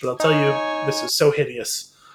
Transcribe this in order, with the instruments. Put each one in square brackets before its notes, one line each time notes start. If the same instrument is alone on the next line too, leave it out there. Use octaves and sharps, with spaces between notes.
[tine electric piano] D#4 [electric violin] C#5 G#5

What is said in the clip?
But I'll tell you, this is so hideous.